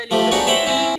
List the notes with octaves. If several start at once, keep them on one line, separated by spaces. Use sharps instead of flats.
F3 A3 G4
B3 D4 D#4 F#4 G#4 C#5
C5 C#5 E5 G5 B5
C4 C#4 E4